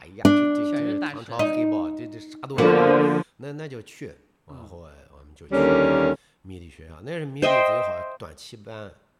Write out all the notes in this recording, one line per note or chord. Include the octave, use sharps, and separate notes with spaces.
D4
D#4
D3 F3 A#3 B3 F#4
D#2 D3 G3 A#3 C#4
C5 D#5 E5 G5